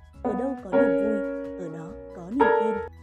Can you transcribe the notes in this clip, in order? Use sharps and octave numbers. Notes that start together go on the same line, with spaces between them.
B3
C#4 A#4 C#5
A4 A#4 D5 A#5 G#6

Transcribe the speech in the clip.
ở đâu có niềm vui, ở đó có niềm tin.